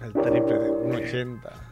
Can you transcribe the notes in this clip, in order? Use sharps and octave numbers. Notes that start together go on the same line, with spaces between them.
D4 E4 G4 A#4 C#5 D5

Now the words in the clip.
El triple de 1,80.